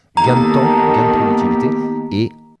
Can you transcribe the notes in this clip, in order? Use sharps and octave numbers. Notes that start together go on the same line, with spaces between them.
D#3 A#3 B3 D#4 G4 A4 A#5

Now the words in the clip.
gain de temps, gain de productivité et